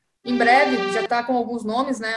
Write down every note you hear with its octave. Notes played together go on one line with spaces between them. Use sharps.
G4
G4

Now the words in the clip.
em breve. Já está com alguns nomes, né?